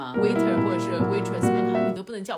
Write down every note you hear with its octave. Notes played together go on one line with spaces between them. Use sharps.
B2 G3 A#3 A#4
E4
A#2 G3 A#3 E4
A#2 F#3 A#3
A#2 G3 A#3 F#4
E5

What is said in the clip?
waiter 或者是 waitress 什么的，他说你都不能叫。